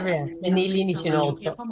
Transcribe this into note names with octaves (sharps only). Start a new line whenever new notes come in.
F#3
E3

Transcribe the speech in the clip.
Tabii, yani senin iyiliğin için olsa,